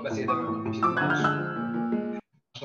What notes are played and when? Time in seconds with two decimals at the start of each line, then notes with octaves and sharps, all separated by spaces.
0.10 A2
0.28 E3 C#6 D#6
0.47 A2
0.65 A2
0.83 F3 D6 E6
0.97 D3 F#6 G#6
1.10 F6 G6
1.19 G#3 E6 F#6
1.38 F3
1.56 A#2
1.74 A#2
1.92 G#3